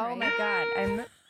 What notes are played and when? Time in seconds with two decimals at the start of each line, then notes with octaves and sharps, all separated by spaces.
0.23 A#4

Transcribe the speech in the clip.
Oh right? my God. I'm